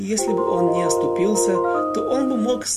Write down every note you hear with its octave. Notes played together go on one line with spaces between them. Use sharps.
F4 G4 C5 G5
A#4 A#5
C5 C6
A#4 A#5
F4 C5 F5
D#5
C5 C6
A#4 A#5
F4 C5
F4 A#4 C5 A#5
C5 C6
F5 F6
D#4 C5 D#5 D#6
D#4 C5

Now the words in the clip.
если бы он не оступился, то он бы мог